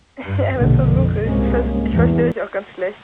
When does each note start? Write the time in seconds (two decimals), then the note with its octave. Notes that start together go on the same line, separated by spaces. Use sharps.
0.24 G2
0.56 A#1 D#2 B2 D3
0.90 F2
1.22 C2 G#2 C3 G#3 A#3 C#4
1.93 E2 G2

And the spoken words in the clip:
Ja, das versuche ich. Ich verstehe dich auch ganz schlecht.